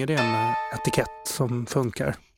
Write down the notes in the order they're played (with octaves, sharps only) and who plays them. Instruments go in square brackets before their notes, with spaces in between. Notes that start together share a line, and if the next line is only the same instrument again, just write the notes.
[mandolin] A4 D#5 A5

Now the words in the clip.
Är det en eh, etikett som funkar?